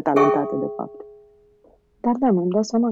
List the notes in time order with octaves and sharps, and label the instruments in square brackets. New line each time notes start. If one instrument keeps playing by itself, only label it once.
[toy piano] G#4 A4 E5 G5 C#6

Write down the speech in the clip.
talentate, de fapt. Dar da, mi-am dat seama